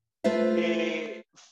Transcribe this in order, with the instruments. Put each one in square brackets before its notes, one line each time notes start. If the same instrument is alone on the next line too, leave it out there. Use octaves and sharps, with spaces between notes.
[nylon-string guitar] A3 F4 B4 C5 E5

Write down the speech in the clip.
E